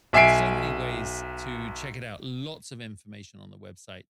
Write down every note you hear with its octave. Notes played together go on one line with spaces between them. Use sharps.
B1 E5 G#5 C7 D7